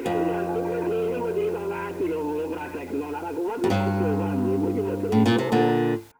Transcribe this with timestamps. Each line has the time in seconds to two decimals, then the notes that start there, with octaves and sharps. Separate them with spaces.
0.06 F2
3.64 F2
3.70 G2
5.12 A2
5.26 A#2
5.38 C3
5.52 A#2 D3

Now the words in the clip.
kalian. Ini mau cerita ngaji mau praktek. Non anak kuat ya paham ya ini mau cerita.